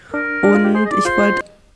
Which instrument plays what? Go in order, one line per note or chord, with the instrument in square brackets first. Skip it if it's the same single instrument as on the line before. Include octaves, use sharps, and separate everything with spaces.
[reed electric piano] D4 [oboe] A#4
[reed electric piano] D4
F4
G4
[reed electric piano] G#4 [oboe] C5
[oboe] D#5
D5
[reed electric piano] F4 [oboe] C5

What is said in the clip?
Und ich wollte